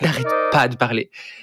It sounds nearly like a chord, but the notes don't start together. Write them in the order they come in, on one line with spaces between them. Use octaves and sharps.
A#4 D#4 D5 D#5 C5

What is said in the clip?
n'arrête pas de parler.